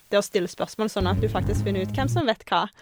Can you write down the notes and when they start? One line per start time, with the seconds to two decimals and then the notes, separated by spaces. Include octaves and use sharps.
1.00 F#2
1.17 F1 A2
1.35 F#1 C4
1.55 G#2
1.99 A#2 G#3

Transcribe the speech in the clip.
Det å stille spørsmål sånn at du faktisk finner ut hvem som vet hva.